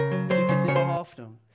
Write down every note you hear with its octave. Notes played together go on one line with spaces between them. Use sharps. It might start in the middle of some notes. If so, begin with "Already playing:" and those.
Already playing: C#3 A#4
F#3
F#3 C5
C#3
C#3 C#5
C5